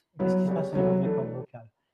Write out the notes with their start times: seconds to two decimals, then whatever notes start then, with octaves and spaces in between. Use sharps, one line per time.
0.19 F#3 B3 E4 B4
0.47 C#3 G3 C#4 G4 C#5
0.75 E3 F#3 B3 F#4 A4 E5
1.03 E3 A3 D4 A4